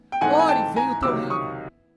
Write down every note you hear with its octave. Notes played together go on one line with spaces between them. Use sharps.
G5
G#2 E3 A3 C4 D#4 F#5 G#5
G#5
G5 A5
G#5 A#5
C#2 C3 D#3 F#3 D6 E6
C#6 D#6